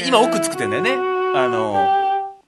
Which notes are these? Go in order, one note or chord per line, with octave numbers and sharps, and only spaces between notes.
E4
F#4
G4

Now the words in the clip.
ね今奥作ってんだよね。あの